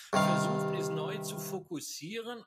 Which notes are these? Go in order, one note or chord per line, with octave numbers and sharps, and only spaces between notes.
G2 C3 D#3 F5